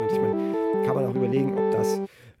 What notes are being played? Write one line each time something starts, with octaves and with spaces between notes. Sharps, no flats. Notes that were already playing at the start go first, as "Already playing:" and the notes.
Already playing: A4
G3
E4
A4
G3
G3
G3
G3
A4
G3